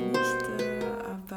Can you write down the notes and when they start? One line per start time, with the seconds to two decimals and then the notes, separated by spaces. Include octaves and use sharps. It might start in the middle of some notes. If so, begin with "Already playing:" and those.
Already playing: B2 G3 A#3
0.14 C5
0.59 B4
0.81 A#4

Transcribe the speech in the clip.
nicht. Äh, aber,